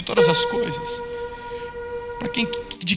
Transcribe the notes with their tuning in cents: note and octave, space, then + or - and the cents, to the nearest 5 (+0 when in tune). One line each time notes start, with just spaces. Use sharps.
A#4 +45